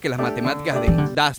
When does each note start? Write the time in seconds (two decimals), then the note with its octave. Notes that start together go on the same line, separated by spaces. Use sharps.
0.18 A3 D4 G4 D5
0.45 D3
0.71 A3 D4 G4 D5
0.87 E3
0.98 D3 G3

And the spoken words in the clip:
que las matemáticas den, das,